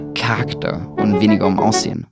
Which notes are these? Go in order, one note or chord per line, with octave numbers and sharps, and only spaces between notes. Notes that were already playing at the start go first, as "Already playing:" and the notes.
Already playing: D2 D3 A3 D4
D2 D3 A3 D4
A1 A2 F#3 C#4 F#4
G#4
E4
G#4
A1 A2 F#3 C#4 G#4
F#4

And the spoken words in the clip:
Charakter und weniger um Aussehen.